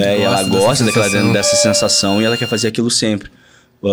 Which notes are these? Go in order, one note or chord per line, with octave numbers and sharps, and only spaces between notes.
F6
D6 D#7
D5 G#5
F6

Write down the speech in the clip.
É, gosta ela gosta dessa daquela sensação. dessa sensação e ela quer fazer aquilo sempre.